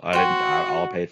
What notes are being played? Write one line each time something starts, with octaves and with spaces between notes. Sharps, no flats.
F#4 C5 G5